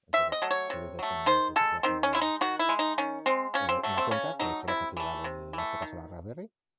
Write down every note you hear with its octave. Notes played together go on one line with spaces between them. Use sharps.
C3 E5
D#5
F#3 A3
C#5
C3
F#3 A3
D#3 C5
G#3 A4
D#3 C4
C#4
G#3 E4
D#4
D#3 F#4
E4
G#3
D#4
D#3 C#4
G#3 C4
C#3 C#4
C4
F#3 A3
C4
C#3 C#4
F#3 A3 D#4
C3 E4
E3 A3
C3
E3 A3
D#3